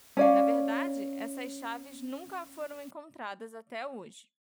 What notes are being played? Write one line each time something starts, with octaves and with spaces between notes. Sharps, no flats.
C#4 D5 F5